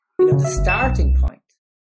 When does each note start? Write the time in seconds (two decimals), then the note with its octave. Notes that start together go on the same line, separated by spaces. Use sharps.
0.19 F#4
0.32 C#3
0.44 E5
0.56 G1
0.68 E7
0.83 B1
0.99 C2